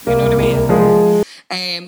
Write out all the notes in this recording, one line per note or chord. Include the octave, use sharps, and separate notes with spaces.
C2 A#3
C2
C2
C2
F3 G#3
F3